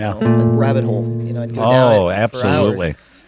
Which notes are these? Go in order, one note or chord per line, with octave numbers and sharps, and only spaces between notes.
A#2 A3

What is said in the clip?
Yeah. know, a rabbit hole. You know, I'd go down Oh, it for absolutely.